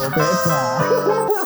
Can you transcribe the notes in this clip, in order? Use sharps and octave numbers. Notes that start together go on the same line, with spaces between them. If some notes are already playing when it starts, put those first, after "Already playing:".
Already playing: A2 E3 A3
F#5
C5 E5
C5 E5
D3 G3 B4 D5
A4 C5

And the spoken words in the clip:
Beda.